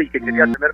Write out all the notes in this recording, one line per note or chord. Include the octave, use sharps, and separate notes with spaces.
A#2 A#3 F4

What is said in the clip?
y que quería tener